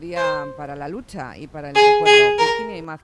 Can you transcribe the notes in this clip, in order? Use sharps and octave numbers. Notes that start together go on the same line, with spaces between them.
C5
G#4
G#4
A#4